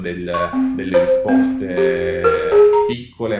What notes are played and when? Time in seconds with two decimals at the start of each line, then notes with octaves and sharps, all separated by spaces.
0.34 C#6
0.53 C4
0.94 C5
1.28 C4
1.77 G4
2.24 A#4
2.52 G#4
2.73 A#5